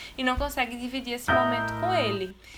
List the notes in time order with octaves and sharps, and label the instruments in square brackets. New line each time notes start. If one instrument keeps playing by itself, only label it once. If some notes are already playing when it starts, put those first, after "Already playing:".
[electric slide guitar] A2 A#4 D#5 [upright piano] E5 G6